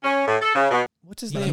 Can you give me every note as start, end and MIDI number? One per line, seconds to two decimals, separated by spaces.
0.04 0.23 61
0.27 0.36 45
0.41 0.55 69
0.55 0.68 49
0.71 0.82 47